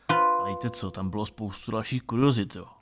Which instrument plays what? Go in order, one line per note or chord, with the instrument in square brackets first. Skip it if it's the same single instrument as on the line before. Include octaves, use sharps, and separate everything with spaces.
[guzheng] F4 B4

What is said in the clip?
Ale víte co, tam bylo spoustu dalších kuriozit, jo.